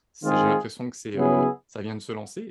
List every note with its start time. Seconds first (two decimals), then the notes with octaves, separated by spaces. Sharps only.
0.23 D#3 G#3 C4 F4 G#4
1.15 C#3 F#3 B3 E4 G#4